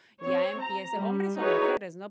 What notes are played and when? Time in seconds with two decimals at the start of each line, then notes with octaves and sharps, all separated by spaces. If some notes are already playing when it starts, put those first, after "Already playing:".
0.21 C4 C#5
0.60 A#5
0.95 G3
1.41 D#4 E4 F#4 G#4 B4 C#5